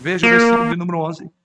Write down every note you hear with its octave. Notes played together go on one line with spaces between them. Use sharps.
A#3